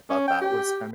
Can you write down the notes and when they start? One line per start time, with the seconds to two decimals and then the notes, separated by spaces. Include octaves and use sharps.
0.10 C#4
0.28 G5
0.42 G4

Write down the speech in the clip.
thought that was kind